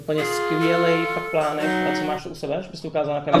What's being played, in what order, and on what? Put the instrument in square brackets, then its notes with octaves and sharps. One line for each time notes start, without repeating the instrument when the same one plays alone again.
[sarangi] F4 [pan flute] G#4
[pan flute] A4
[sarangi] F#3 [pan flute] D#4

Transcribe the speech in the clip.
úplně skvělý fakt plánek. A co máš u sebe, že bys to ukázal na kameru?